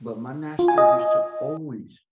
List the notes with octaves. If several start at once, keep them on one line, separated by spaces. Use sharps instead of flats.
F4
G#5
D#5